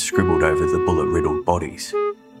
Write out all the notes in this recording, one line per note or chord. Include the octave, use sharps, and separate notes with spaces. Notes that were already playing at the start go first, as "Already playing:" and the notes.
F#4
G#4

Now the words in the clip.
scribbled over the bullet riddled bodies.